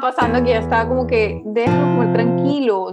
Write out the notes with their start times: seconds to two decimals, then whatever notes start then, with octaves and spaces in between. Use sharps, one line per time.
0.22 E2
1.67 C3 F3